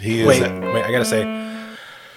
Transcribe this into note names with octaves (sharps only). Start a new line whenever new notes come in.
F#2
C5
A3